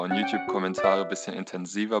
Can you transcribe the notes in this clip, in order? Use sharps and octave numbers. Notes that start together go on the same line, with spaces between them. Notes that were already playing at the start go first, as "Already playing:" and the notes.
C#4 F#5
G5
F#5
F#4
D5
B4 E5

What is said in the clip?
und YouTube-Kommentare ein bisschen intensiver